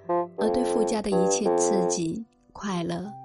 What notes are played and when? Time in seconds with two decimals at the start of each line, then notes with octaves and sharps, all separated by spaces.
0.09 F3
0.38 G2
0.43 F2
1.11 G2
1.45 F2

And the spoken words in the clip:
而对附加的一切刺激、快乐